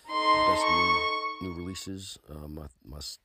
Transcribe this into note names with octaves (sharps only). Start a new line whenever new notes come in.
D#4 A4 C6
C#6